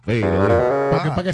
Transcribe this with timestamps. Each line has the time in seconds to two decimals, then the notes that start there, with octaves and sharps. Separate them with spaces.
0.22 E2
0.39 G2
0.49 A#2
0.60 B2
0.70 C#3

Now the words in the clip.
Sí, lo dijo. Para, que, ah.